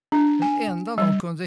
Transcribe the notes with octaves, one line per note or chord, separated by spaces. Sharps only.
D4
G#5
G3